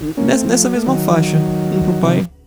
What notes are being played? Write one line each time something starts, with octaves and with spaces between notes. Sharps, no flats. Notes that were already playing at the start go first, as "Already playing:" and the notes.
A#3 C#4
A3 C4
F3 A3
F#3
A3
D#3 F#3
C3 D#3